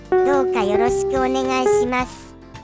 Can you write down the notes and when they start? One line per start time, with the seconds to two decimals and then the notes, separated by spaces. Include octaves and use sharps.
0.12 F#4
0.74 G4
1.66 G#4